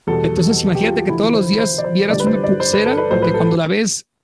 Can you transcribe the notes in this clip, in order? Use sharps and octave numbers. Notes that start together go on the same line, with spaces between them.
E2 B2 G3 A4
G4
F4
E2 D3 F3 E4
C5
C5
D5
C5
G1 G2 D3 G3 D5
B4
C5
D5
C5
B4
A4
B4
B1 A2 F3 C5
B4
A4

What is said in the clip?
Entonces, imagínate que todos los días vieras una pulsera que cuando la ves